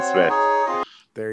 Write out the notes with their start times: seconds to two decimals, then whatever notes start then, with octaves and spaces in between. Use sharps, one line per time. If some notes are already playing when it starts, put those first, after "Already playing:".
Already playing: C4 F#4 C#5
0.29 D#4 G#4 C#5
0.66 C4 F4 G#4 D#5